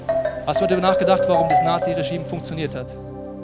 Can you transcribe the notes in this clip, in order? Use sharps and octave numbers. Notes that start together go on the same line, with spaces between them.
E5
D#5
E5
D#5
C#5
C5
C#5
E5 G#5
F#5
E5
C#5